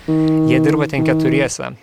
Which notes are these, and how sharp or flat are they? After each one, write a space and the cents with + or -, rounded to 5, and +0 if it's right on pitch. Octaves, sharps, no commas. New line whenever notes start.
D#3 +25
D#3 +35